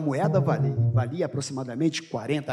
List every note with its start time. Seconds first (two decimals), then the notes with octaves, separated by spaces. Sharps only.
0.23 D#3
0.35 C#3
0.47 D#3
0.59 C#3
0.77 A#2
0.94 A#2